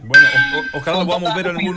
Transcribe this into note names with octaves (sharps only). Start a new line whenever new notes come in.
G6